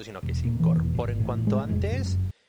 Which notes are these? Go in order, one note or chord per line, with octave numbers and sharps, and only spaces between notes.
E1
A#2
E3
E1
G#1
A2
G#3
F1
F#1